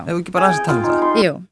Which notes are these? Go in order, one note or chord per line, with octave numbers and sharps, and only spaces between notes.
G#4
G5
F4
D#4
C6